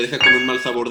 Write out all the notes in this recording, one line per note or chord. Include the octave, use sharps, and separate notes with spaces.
G#6 C#7 F7